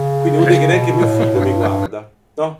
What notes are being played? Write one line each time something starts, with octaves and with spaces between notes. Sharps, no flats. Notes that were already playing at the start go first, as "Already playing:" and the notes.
Already playing: C#3
B2
A2
G2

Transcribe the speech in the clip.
quindi vuol dire che neanche mio figlio mi guarda, no?